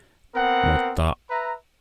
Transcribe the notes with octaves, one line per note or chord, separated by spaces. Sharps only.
B3 C4 A#4 F#5
B4 E5 A#5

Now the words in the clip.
Mutta